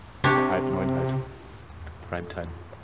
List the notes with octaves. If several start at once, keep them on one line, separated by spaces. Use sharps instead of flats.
C3 D4 G4 C#5